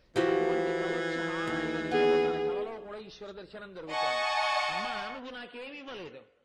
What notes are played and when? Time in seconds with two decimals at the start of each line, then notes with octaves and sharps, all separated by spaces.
0.16 E3 F3 E4 F#4 G4
1.47 D#2
1.91 B3 G#4
3.89 D#5 F#5 G#5 A5 C#6